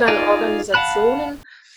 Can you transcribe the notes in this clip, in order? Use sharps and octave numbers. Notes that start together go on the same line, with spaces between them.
D#4 F4 G#4 D5 D#5
F5 F#5 A5 B5 F#6